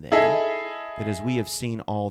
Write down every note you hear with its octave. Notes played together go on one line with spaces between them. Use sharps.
E4 G#4 A4 D#5 E5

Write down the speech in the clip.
then that as we have seen all